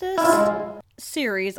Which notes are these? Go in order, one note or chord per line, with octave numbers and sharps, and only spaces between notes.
E4
F4
G#3